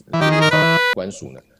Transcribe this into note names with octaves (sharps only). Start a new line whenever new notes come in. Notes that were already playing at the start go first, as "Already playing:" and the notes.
E3
D#3 G4
G#4
A#4
D#3 B4
E3